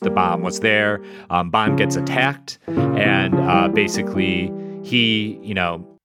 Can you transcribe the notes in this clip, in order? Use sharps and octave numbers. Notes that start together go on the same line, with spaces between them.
G3 A#3
C#3 F3
E3
A#2 C#3
C3 E3
C#3 F3
E3 G3
F3 G#3
G3 A#3
E3 G3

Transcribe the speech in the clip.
The bomb was there. Um, Bond gets attacked, and uh, basically he, you know,